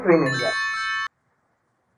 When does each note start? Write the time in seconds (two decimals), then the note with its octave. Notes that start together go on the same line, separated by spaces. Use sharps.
0.12 C#6
0.26 A6
0.33 E6 G6
0.39 C#7
0.53 C#6
0.74 E6 G6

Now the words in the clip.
भी नहीं जाए।